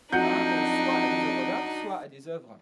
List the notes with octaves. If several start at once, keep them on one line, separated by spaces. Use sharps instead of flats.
F2 F#3 D4 D#4 F#5 G6